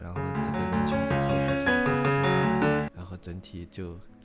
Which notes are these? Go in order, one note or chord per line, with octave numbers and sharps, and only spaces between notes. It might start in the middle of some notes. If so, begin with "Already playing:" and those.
C#3
D2
F#3
D2
C#4
C#2
C#4
C#4
B3 G#6
C#3
C#3
F#3
D2
D3